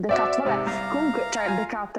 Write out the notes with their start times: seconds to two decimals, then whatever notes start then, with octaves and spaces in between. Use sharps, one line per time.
0.09 C4 F#4 D5 E5 D6
0.45 G#2 C3
0.67 C2 F5 A#5
1.46 F4 G#5